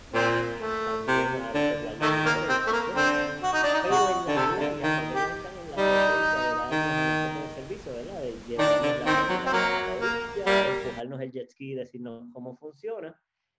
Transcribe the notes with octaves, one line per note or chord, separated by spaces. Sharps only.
A#2 C4
A3
C3
D3
D#3 A3
A#3
C4
A3
A#3
D3 C4
F#4
D#4
D4
D#4
C3 F#4
D3
C3 A4
D3
D#3
G4
G3 D#4
D#3
D#3 D4
D3
D#3 C4
F#3
C4
F#3 A#3
A#3
G3 A#3